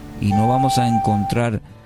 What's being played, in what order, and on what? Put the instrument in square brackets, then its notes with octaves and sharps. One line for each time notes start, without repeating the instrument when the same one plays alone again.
[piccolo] G5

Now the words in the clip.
y no vamos a encontrar